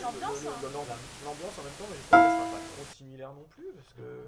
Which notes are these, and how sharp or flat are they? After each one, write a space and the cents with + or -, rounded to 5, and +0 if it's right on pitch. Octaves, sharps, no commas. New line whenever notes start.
E4 +0 F5 +5